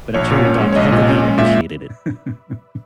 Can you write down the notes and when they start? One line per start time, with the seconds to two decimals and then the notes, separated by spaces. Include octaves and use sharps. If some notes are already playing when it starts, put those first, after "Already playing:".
0.14 A#1 C#5
0.31 A#2
0.45 C#4
0.61 G#3
0.73 C#5
0.76 A#1 D#5
0.92 A#2
1.08 C#4
1.23 G#3
1.38 A#2 E5